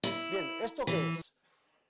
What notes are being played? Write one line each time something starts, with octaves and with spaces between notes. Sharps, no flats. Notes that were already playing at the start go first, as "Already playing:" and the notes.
E4
E3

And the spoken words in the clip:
Bien, ¿esto qué es?